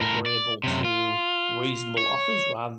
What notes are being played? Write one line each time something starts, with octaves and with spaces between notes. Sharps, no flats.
A2 A#4
D5
F#2 C3
F4
C#5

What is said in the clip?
agreeable to reasonable offers rather